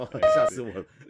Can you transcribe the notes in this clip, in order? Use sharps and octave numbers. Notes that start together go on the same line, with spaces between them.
D#5